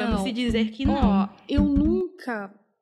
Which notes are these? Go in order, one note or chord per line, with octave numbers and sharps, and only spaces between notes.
F#3
A3
G#3
G3
G3
G3
A3